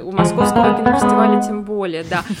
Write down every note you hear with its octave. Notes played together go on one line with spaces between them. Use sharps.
F3 G#3
G#3 B3
A#3
G#3 B3
B3
C#4
G#3 B3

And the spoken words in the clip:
У Московского кинофестиваля да. тем более, да.